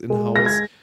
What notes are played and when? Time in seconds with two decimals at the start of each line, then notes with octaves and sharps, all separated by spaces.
0.10 G#3
0.35 G#3 A#6
0.46 G#6